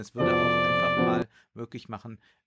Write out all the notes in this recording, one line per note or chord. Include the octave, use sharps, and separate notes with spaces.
F1 F2 F3 B3 F#4 D5
F3 B3 F#4